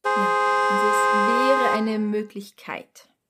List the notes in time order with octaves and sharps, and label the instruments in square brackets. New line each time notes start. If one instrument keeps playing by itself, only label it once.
[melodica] G#4 C5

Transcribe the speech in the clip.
Ja, also es wäre eine Möglichkeit.